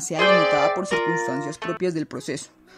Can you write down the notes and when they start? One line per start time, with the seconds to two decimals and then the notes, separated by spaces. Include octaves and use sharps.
0.19 G#4 C5 D5 E5 G5
0.91 F4 A#4 D5
1.62 A3